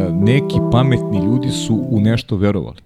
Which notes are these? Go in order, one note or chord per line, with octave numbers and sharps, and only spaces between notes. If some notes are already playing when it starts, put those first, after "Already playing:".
Already playing: E3
G3
E3
G3
D4
E3
C3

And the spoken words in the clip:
neki pametni ljudi su u nešto verovali.